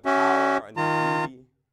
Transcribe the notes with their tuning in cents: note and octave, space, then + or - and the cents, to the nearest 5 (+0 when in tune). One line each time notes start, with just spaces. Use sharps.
C#4 +0 F#4 +45 E5 -10
D#3 +10 F4 +0 A#5 -40